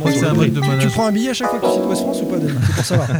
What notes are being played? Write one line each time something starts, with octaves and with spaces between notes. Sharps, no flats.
C#3 D4 A6 C7
A2 F3
G4 B6
F4 G#4 B4 D5 D#5
F#3 A#3 B3 C#4 D#4 E4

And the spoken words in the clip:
crois sur le un pré. mode de Tu, tu prends un billet à chaque fois que tu cites West France ou pas, David C'est pour savoir.